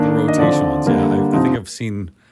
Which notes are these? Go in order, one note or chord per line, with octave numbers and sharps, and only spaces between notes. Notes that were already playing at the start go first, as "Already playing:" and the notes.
Already playing: D#3 A#3 D4
D#5
D3 F3 C4 D5
D3 G3 A#3 D4
C3 F3 C4 D#4